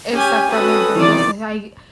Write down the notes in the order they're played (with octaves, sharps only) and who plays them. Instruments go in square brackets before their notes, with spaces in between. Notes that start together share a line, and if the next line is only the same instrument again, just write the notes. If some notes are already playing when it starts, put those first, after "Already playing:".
[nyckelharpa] C#4 [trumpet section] G4 [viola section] G#5
[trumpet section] C4 C#4 A4 [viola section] F#4 B4 [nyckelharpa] D#6
[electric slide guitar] E2 C3 E3 [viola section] D#3 D5